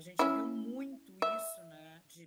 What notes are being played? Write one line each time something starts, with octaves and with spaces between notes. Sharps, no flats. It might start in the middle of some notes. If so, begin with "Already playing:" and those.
C#4 E4
E5